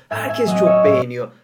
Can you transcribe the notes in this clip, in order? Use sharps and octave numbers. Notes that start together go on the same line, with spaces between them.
A2 E5 G#5
E5 G#5
F#3 C4 D#5 F#5
C#5 E5
A2 C#5 E5